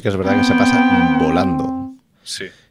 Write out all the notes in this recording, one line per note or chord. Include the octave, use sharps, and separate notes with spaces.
B3 C4 G5